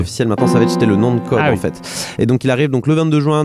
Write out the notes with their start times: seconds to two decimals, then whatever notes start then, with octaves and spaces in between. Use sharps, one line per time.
0.38 F3 F#3 B3 C4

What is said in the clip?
officiel maintenant. Savage, c'était le nom de code Ah en oui. fait. Et donc il arrive donc le 22 juin.